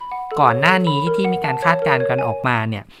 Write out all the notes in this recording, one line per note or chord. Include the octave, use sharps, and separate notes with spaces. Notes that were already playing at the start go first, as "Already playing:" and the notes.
Already playing: B5
F#5
A4
C#5
A4
B5
A#4
F#5
A5
C#5
A#4
C#5
G#5